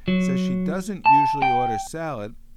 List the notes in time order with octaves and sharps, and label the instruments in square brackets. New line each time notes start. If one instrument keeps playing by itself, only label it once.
[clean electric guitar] F#3
A5
G5